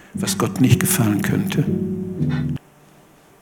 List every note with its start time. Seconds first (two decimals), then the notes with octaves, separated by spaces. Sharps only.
0.14 A1 G2 F#3
0.65 A1 G2 F#3
1.16 A1 G2 F#3
1.67 A1 G2 F#3
2.18 E1 E2 D3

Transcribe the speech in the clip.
was Gott nicht gefallen könnte.